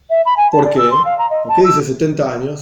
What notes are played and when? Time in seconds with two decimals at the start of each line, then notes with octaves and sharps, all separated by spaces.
0.10 E5
0.25 B5
0.37 G#5
0.52 A5
0.64 D5
0.77 E6
0.91 C6
1.04 F5
1.18 A#5
1.30 D#5
1.48 A5
1.64 E6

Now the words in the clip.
¿por qué? ¿Por qué dice 70 años?